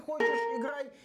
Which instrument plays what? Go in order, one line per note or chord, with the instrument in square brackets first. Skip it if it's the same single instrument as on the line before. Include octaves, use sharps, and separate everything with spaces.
[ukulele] A#4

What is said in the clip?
хочешь играй,